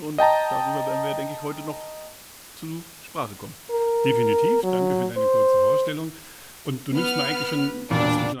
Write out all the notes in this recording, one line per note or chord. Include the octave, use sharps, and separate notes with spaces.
D#5 G5 A5 A#5
A#4
F#3
C5
B3 B4 F6
E1 A#2 D4 D5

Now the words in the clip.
und darüber werden wir, denke ich, heute noch zu Sprache kommen. Definitiv, danke für deine kurze Vorstellung. Und du nimmst mir eigentlich schon, hast mir schon